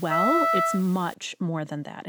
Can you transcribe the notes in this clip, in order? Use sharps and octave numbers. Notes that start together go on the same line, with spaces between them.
E5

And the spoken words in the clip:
well, it's much more than that.